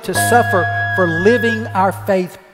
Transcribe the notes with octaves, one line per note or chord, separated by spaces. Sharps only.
G#2 F5 B5 G#6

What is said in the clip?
to suffer for living our faith